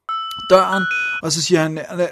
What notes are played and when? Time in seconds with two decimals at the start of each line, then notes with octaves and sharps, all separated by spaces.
0.09 E6
0.73 F#6
0.91 D#7